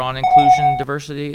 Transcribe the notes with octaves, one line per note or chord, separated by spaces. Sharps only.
F#5
F#5
F#5